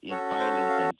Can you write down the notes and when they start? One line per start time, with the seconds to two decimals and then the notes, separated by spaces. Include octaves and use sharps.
0.09 C#4 F#4 A4 C#5
0.39 C5
0.69 F5